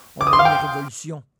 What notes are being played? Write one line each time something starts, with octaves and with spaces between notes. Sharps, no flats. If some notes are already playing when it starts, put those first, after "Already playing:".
D6
D#6
C6
F5
G5